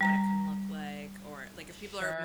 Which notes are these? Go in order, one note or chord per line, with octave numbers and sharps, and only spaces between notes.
G3 A#5 A#6